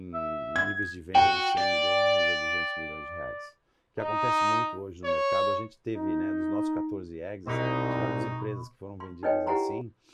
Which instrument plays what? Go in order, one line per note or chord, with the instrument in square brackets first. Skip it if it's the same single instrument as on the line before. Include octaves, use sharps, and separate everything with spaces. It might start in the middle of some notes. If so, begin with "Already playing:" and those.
[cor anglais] E5
[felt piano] G#6
[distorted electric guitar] F#4 [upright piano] G5
[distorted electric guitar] D5
[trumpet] D#4
C#5
[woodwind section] D#4
[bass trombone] C2 [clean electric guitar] B2 [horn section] G#3 C4 D#4
[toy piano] C6
D#4 A4 B4 C#5 D#5 G5
E4 G4 F#5 G#5 A#5 C6